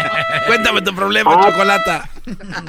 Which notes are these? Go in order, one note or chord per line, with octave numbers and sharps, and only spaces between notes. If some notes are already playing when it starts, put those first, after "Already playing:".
Already playing: E5
E5